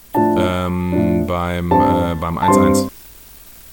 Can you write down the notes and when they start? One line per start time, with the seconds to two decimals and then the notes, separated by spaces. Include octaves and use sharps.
0.14 A2 F3 D4 A5
0.92 A2 F3 D4
1.71 G2 G3 C4 A5
2.42 A5
2.48 G2 G3 C4 C6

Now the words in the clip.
Ähm, beim äh, beim 1-1.